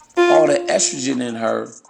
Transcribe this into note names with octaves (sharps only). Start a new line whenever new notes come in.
F4